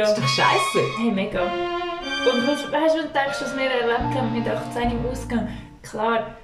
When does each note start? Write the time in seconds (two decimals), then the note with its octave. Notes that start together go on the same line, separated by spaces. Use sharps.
0.22 C#6 D#6
1.37 F4
2.03 C#4 D6 G6
3.27 A#3 D#4 D5 F6
4.00 B2 D4 A5
4.84 A1